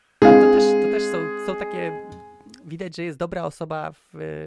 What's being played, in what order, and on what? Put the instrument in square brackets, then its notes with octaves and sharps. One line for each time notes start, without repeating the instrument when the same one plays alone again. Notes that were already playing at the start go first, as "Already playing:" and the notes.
[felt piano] G#3 C4 [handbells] D4 E4 F5 [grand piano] G#4